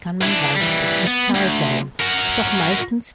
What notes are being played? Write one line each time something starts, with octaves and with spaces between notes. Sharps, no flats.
E3 D4
E3 G3
B3
D2
F#4 A#4